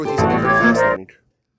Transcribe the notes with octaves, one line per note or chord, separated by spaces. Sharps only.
G4 A4 C5
A1 F#4 A5
G3 B3
G4 C#5 D6 G#6
A#3 F4
A#4 C5 D5 E5